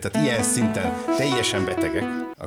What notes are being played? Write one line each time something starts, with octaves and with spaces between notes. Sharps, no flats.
A3
B3
A3
B3
E4
F#4
F#4
E4
B3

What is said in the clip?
Tehát ilyen szinten teljesen betegek a